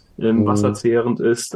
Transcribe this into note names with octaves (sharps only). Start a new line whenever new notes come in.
G#2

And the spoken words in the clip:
ähm, wasserzehrend ist.